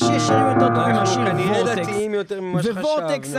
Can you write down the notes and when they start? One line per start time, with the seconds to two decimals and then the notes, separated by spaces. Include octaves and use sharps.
0.01 A#2
0.28 A2
0.56 A#2